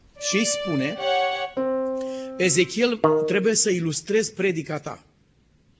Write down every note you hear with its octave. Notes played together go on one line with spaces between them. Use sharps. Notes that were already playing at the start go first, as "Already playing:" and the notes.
D5
G4 C#5 F#5
C4
D#3